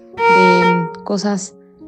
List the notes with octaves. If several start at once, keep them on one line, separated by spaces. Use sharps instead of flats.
A#4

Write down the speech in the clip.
de mm, cosas